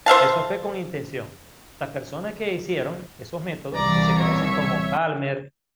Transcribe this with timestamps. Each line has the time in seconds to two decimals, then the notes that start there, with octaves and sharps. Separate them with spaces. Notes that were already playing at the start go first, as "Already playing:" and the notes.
0.06 C5 E5 F5 A5
3.75 C2 E3 D5 A#5
4.19 C#5 E5